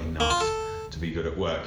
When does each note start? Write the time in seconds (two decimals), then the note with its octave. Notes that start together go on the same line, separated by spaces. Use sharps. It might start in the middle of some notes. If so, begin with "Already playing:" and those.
0.20 A#3
0.30 F4
0.41 A4